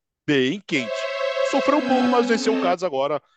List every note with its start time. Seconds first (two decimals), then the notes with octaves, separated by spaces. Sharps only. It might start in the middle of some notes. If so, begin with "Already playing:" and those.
0.67 C5 C#5 E5
1.66 B3 C#4 G#5 E6 G6
2.34 C4 A4 C#5 D#5 A5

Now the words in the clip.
bem quente. Sofreu um pouco, mas venceu o Cádiz agora.